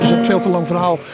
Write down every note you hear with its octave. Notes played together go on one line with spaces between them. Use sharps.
A#3